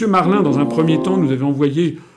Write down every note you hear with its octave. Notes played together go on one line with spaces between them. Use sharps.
F2
F#2
G#2
A#2
C3